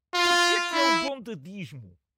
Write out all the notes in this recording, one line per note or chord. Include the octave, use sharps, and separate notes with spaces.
F4
E4